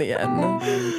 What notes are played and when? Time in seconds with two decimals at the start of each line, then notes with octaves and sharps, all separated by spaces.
0.23 B2 G4
0.38 D4
0.42 E4
0.61 B2 F#4